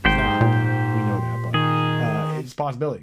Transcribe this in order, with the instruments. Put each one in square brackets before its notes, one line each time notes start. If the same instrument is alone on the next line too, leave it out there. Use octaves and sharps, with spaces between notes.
[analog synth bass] G#1 [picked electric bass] G#2 [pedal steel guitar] G4 C5 G5
[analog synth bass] A#2
[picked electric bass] D#3 [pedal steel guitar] G#4